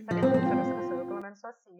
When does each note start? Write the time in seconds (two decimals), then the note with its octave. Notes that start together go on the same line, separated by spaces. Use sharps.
0.11 F3
0.23 C4
0.34 C4
0.46 F4